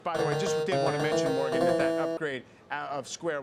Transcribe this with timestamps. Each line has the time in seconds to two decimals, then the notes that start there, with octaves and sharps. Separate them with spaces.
0.15 D#3
0.19 D3
0.32 D#3
0.47 D#3
0.72 C#3
0.87 D3
1.00 D#3
1.12 E3
1.26 D#3
1.52 E3
1.61 F3
1.69 E3
1.80 E3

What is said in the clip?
By the way, just did want to mention, Morgan, that that upgrade uh, of Square